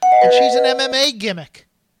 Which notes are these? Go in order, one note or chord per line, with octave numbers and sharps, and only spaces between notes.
F#5
D#5
B4